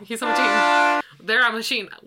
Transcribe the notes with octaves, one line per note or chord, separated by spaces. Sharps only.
D4 E4 F4 B4 D5 A5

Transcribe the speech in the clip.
He's a machine. They're a machine.